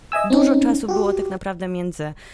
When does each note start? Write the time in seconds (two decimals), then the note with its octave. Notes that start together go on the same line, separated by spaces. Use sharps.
0.12 D#5 E5 G#5 E6
0.30 C4 C#4 D#4
0.88 F#4 G4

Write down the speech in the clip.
Dużo czasu było tak naprawdę między